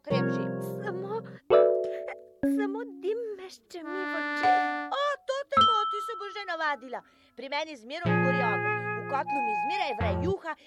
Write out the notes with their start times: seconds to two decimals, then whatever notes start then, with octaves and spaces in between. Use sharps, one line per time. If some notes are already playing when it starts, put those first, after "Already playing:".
0.10 C3 F3 G3 A#4 C#5
1.50 F#4 A4 B4 D5 E5
2.43 C#4
3.84 D4
4.43 F#5
5.57 E6 G7
8.05 A#2 F3 G#4
9.26 G#5
10.00 F2 A2 F3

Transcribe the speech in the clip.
kremži. Samo, samo dim meščemi v očeh. O, to te moti, se bo že navadila. Pri meni zmerom gori ogen, v kotlu mi zmeraj vre juha